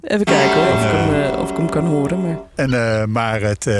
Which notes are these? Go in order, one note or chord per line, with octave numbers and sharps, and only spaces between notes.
F#2 G3 A3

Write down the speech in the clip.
Even kijken hoor, en, of, ik hem, uh, of ik hem kan horen. Maar, en, uh, maar het,